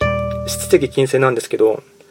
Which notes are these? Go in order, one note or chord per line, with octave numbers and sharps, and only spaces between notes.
D#2 A#2 G3 D5